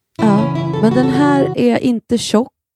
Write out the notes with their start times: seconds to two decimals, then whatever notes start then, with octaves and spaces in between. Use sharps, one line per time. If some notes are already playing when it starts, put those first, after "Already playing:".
0.19 F#2 C#3 E3 E4
0.38 C#4
0.55 E4
0.73 A4
0.91 F#4
1.03 A4
1.14 F#4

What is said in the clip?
Ja, men den här är inte tjock